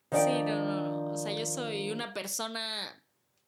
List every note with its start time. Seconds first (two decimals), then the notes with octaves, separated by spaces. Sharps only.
0.12 D#3 F3 D4 D5 F#5 G5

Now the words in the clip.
Sí, no, no, no. O sea, yo soy una persona